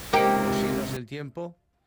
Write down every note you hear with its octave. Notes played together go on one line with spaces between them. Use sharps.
C#2 C3 A#3 D#4 G4